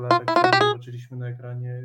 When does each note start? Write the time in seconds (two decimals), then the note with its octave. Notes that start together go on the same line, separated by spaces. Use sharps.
0.11 F4
0.28 E4
0.36 F4
0.44 F#4
0.53 G4
0.61 G#4